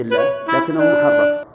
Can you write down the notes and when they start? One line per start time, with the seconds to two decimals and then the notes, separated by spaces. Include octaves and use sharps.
0.11 B4
0.18 C#5
0.49 E4
0.79 D4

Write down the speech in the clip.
الله لكنه محرف